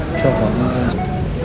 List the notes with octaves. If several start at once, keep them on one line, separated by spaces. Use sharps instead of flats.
A2 F#3 E5
F#5